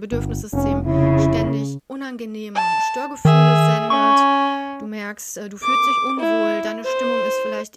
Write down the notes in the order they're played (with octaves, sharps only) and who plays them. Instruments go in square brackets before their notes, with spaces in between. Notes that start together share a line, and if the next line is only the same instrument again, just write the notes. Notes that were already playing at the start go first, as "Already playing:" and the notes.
[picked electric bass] G1
[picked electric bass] F1 [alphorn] C#4
[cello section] C#3 [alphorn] E4
[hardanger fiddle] A5
[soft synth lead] D#3 [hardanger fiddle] G#4 E5
[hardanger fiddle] C#4 [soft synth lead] C#6
[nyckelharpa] D6
E4
C5